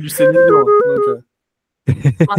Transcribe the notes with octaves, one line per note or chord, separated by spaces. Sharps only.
C5
C5
G#4
G#4
B4
G#4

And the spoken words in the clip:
du Céline Dion. Donc, euh, On